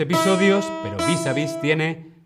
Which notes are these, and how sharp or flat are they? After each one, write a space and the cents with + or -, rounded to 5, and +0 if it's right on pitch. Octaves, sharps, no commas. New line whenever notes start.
E4 -35
E4 +0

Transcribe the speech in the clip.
episodios, pero Vis a Vis tiene